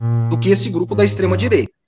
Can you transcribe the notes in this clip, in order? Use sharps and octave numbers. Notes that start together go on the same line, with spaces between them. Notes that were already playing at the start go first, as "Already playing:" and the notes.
Already playing: A#2
G#2
G2